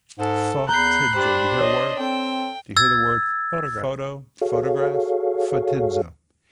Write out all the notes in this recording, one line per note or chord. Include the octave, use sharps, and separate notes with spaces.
G#2 A4
E2 A#5 B5 F#6 G6 C7
D4 G4 C5
C#5 D#5
C4 A4 G5
E6 G#6 A6
F#4 G#4 A4 C#5 F5